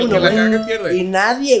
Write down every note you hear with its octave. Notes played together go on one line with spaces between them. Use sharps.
E2
A3
E5